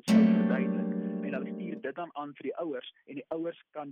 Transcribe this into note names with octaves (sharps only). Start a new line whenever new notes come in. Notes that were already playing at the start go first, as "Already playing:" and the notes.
F#3 G3 A3 A#3 C4 D4